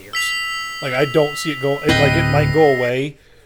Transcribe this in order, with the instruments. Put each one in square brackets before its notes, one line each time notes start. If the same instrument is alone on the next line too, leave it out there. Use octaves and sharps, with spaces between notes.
[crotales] E6 B6 F7
[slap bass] D1 C4 [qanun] B4 D#5 G5 [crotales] A#6 C7